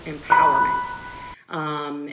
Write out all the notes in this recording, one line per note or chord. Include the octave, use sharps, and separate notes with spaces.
B5 F#6